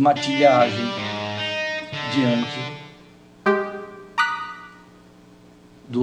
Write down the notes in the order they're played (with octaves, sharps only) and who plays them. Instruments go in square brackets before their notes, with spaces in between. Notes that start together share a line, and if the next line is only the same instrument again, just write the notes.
[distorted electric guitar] D4
G3
G#2
D#4
D3
[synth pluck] G#3 G4
A#5 D6 D#6 F#6 B6